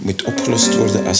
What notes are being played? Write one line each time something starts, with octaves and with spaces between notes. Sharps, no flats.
C#4
C4
A#3
G3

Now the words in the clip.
moet opgelost worden als